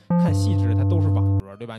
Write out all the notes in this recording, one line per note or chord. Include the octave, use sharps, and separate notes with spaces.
F3
G2